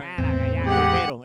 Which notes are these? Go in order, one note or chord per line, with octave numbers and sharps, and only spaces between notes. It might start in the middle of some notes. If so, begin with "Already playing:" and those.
E2 A2 B3 C4
G#3 G4 F#5